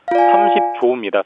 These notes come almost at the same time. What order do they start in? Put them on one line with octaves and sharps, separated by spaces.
F5 F4 D5 G#5